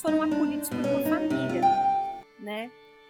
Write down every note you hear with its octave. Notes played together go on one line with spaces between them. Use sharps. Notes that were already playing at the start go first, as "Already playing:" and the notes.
D#4
D4
B2
C#4
D#4
C3
F4
G5